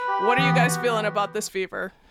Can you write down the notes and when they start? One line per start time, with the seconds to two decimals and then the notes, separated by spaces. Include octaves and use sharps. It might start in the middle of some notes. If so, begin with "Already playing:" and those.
Already playing: B4
0.08 G4
0.23 G4
0.38 E3 B3
0.53 F#4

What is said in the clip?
What are you guys feeling about this fever?